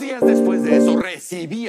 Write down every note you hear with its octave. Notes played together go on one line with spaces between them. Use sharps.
A#3 D4 G4 C5
A#3 D4 G4 C5